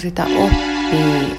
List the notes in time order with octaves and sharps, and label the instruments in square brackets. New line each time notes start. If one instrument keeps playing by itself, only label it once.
[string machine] D4 F#4 F5 G#5 A5 B5